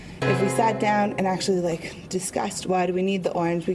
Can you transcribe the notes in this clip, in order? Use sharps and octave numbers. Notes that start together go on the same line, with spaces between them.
C3 F#3 C4 G#4 B4